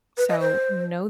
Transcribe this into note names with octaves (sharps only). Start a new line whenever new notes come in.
B4
D#5
C5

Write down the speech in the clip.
So know